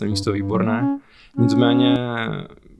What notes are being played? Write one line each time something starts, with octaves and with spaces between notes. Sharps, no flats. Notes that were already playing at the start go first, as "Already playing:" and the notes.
G2
G2
G2
F#3
A#3
C#4
C#4